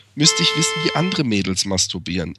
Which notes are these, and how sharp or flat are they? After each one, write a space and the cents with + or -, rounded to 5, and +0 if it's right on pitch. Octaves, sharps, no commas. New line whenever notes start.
A4 +0 C6 +0